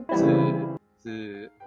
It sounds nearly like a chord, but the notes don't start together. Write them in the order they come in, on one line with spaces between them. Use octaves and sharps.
E4 G3 E3 C4 C#3